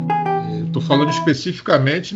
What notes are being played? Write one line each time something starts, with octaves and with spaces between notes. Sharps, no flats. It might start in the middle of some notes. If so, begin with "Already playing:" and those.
Already playing: E2 C#3 E3
G#4
G4
E4
E4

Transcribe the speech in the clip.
Estou falando especificamente